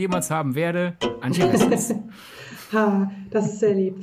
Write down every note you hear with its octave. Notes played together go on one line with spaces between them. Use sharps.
D#4
A#2 B4 C5 B5
F#3 F4 F#4
F3 G3 A#3 C4 A4 A#4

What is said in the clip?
jemals haben werde, Antje Westers. ha, das ist sehr lieb.